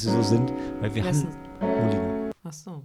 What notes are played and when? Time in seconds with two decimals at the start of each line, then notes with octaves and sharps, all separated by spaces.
0.06 C#3 F#3 B3 D#4
1.61 F#3 A3 C#4